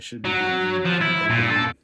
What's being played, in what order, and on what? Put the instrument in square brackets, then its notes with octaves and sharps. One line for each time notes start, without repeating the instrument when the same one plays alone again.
[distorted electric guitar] F#3
F3
E4
A#2
A4